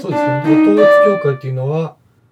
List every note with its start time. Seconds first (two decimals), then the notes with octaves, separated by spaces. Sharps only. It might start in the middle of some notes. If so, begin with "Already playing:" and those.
0.11 D4
0.45 D#4
0.77 D5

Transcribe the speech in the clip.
そうですね。だから統一教会っていうのは、